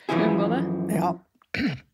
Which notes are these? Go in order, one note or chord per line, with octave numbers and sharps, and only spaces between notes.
F#2 E3 F3 E4 G#4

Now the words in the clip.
unngå det? Ja,